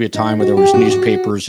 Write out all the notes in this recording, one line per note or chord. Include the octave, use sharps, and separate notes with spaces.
D#4
F#4
G4
F#4
G4
F#4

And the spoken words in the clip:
be a time where there was newspapers